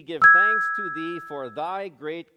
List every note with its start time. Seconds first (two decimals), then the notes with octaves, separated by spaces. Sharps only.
0.22 E6 G#6